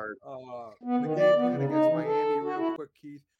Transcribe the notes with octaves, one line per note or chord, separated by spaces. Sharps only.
B3
D#3
D5
B3
C#3
D#4
E3
A4
F#4
E4